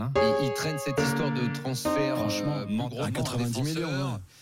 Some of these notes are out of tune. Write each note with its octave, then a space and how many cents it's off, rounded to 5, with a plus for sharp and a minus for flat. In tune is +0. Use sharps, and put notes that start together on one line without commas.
G#4 -5 C#5 -15
D3 -40 A#3 +0
C4 +0 D#4 -30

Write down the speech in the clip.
Hein. il, il traîne cette histoire de transfert Franchement, euh, à que 90 millions.